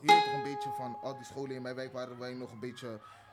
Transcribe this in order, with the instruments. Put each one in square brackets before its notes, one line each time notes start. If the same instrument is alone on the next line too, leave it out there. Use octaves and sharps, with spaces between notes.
[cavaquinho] G#4 G#5